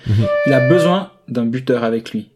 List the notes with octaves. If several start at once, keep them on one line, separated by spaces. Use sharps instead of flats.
D5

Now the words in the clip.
Mhm. Il a besoin d'un buteur avec lui.